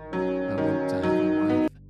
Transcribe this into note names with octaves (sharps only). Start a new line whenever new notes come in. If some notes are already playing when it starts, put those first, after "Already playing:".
Already playing: D#3
F#3 C#4
D#3
F#3 D#4
B3